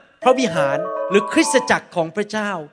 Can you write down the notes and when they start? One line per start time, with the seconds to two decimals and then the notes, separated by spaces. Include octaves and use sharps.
0.22 D#4 E5
0.39 E5
0.47 D#4
0.55 C#5
0.71 A4 D#5
0.85 C#6
0.96 C#5 B5
1.11 C#6
1.20 G#4 B5
1.42 C#4 A5
1.55 B5